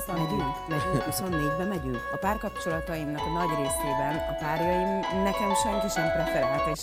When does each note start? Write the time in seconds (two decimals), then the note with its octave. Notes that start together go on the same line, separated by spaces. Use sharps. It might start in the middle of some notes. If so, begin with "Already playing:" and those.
Already playing: C#5
0.09 F#4
0.17 B5
0.39 F#4
0.71 C#5
1.00 F#4
1.32 C#5
1.63 C#5
1.94 C#5
2.25 C#5
2.56 C#5
2.87 E4
3.17 A4 B5
3.40 C#6
3.49 E4
3.65 B5
3.80 E4
3.87 A5
4.11 E4 F#5
4.41 E4 F#5
4.56 A5
4.72 E4
5.03 E4 B5
5.27 B5
5.34 C#5
5.50 A5
5.66 E4
5.72 E5
5.96 E4 F#5
6.20 B5
6.27 E4
6.43 C#6
6.58 C#5 C#6